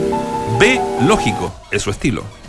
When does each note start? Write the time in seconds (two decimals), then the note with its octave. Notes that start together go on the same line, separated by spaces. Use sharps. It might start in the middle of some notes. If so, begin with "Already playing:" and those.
Already playing: C3 E3 G3 A#3
0.12 A5
0.33 A5
0.54 G#5
0.76 F#5
0.98 G5
1.18 G#5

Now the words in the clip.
B, lógico, es su estilo.